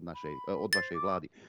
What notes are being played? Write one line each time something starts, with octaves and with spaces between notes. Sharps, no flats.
B5
C5 A6
D6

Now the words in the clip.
našej, e, od vašej vlády.